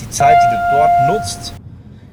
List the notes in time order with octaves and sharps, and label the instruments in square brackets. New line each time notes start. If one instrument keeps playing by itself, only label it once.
[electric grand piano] F5